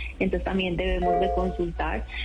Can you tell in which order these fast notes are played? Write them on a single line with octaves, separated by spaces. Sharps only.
F5 A4 C5 G#4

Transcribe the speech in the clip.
entonces también debemos de consultar.